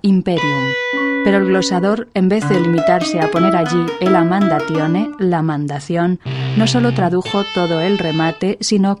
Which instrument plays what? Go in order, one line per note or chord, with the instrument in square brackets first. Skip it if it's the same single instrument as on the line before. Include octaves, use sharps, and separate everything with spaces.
[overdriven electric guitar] B4
[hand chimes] C#4 C#6
[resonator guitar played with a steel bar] D3
B4
E5
D#4
G#4
E4
B3
A#4
E4
E4
A#4
D4
[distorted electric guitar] C2
A4